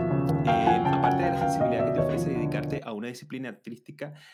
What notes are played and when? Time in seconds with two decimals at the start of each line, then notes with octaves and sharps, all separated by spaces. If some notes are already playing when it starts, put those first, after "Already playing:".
Already playing: D#2 B2 F3 E5
0.11 C#3
0.29 D#2
0.47 F#2 F5 G5
0.66 F3 F#5 G#5
0.85 C#3 G5 A5
1.03 F#2 F#5 G#5
1.23 C#2 F5 G5
1.41 C#2 F5 G5
1.60 B2 D#5 F5
1.79 B2 D5 E5
1.97 D#2 C#5 D#5
2.16 F3
2.36 D3